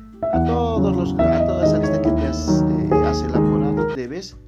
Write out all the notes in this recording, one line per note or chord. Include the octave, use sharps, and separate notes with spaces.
E5
E2 F#5
C#3 F#3
E2 E5
D#5
D#3 G#3 D#5
C#5
D#2 E4
D#3 F#3
D#2 G#4
D#3 G#3
A#4